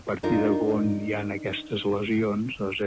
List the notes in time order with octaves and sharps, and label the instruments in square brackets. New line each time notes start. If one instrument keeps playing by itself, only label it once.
[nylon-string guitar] D4 D#4 F4 A#4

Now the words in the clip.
partir de on hi ha aquestes lesions doncs